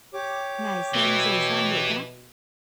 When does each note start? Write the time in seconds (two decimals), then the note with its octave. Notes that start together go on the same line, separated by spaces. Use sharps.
0.14 G4 C#5 D6
0.95 B2 E3